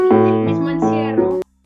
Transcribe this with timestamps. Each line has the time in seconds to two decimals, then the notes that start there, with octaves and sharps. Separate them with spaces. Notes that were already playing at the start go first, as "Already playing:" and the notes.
Already playing: F#4
0.11 A2
0.46 E3
0.82 A2
1.18 F#3